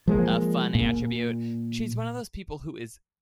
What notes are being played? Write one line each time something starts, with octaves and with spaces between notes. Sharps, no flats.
F3 G#3 A#3
A#2